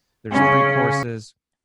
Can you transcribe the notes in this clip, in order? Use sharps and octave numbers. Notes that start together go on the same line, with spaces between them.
C#3 C#4